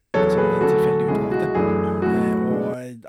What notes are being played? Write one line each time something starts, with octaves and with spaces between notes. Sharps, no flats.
E2 C#3 F#3 B3 A4 C#5
G#4 B4
D2 D3 F#3 C#4 F#4 A4
C#2 B2 G#3 C#4 E4 G#4
F#4
F#2 E3 A3 D4 G#4
A2 F#3 A3 F#4
C#3 G#3 D4